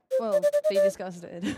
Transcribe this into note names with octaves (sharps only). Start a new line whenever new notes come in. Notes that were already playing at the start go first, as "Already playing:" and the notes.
C5
D5
D5
D5
D#5
D5